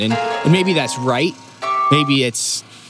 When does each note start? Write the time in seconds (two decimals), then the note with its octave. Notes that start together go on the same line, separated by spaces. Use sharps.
0.10 A3 A#3 F4 G#4
0.30 C4 C#4 D#4 C#5
1.62 G4 E5 C#6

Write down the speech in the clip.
And and maybe that's right. Maybe it's